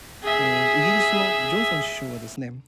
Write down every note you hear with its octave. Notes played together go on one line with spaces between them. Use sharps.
G#4 E5